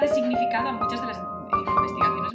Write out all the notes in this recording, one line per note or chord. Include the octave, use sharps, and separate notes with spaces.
D5
D#5
F5
C6
D#6
D6
C6
D6
D#6